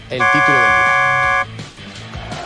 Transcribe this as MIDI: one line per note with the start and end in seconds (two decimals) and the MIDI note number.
0.20 1.42 73
0.20 1.42 78
0.20 1.42 84
0.20 1.42 86